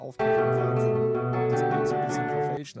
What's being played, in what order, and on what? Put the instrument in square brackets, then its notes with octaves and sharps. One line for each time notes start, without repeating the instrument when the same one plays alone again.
[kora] A3 G4
B2
B2
A3
A3
B2
F#3 A4
D3 G4
A3 F#4
D3 D4
F#3 D4
D3